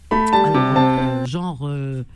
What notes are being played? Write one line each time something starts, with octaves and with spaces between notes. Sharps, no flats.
A3 B5
G3 A5
C3
C4 A5
C4